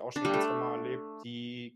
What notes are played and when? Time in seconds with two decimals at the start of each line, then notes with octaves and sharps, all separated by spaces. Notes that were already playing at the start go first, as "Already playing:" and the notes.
0.16 D4
0.25 G3
0.34 A3